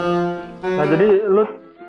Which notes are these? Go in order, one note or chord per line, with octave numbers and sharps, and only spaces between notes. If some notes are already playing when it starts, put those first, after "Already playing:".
Already playing: F3
F#3
G3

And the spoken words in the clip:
Nah jadi lu